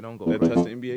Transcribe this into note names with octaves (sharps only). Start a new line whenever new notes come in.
E2
E2
F2